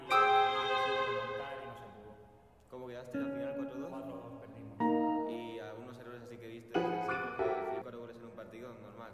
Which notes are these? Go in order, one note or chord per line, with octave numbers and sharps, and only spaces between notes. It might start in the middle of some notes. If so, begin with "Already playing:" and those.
G#4 C5 G5 D#6 E6
C#4
A#3 D#4 A#5
F3 G#4 B4 F#5 D#7 F#7
D6 F#6 A6 D7 D#7
F#4 G4 A4 A#4 E5